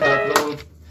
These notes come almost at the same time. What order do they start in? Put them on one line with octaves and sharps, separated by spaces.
D#5 G#4 E5